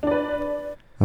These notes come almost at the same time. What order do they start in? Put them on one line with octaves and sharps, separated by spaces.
D4 D5 B4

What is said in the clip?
Ja.